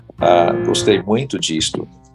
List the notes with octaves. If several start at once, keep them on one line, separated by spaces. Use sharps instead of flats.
A#1 A#2 F3 F4